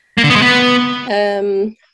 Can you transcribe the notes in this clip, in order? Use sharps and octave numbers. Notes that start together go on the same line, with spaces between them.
A#3
D3
B3
G#3
B3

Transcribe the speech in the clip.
Um,